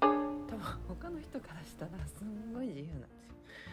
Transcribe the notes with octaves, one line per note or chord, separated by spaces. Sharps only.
D4 G#4 C#5